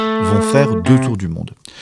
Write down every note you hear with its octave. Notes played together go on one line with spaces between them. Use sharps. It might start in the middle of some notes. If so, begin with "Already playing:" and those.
Already playing: A3
C3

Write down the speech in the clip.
vont faire deux tours du monde.